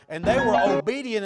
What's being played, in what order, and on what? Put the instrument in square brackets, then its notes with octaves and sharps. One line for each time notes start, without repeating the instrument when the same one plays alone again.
[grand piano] F#1 B2
B3 A#5 G#6
[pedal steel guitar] F5 G6 [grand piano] G#5
[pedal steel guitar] D#3 F3 F#3 [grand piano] C#4 G#4 C#5